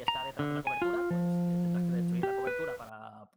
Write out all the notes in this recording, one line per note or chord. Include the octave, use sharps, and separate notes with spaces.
A#5
D3
G#5
F4
F3
G4
B4